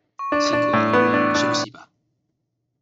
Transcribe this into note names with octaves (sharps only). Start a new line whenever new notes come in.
C#6
D4 D6
D4
C#6
A2
B3 C#6
D4
D4